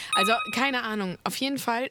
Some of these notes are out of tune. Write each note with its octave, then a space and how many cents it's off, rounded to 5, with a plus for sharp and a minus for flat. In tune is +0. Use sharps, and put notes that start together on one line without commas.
D#6 +20